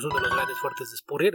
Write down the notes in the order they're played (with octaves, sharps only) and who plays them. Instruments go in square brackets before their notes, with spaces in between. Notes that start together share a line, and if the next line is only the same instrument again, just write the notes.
[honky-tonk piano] B5
F#6
G6
C#6
B5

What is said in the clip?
es uno de los grandes fuertes de Spurrier,